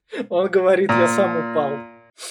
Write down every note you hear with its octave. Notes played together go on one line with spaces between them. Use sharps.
A#2 A#5